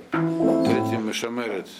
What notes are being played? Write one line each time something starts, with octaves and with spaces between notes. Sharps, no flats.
E3
A3 C4 E4
A2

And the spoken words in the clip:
третий мешамерет.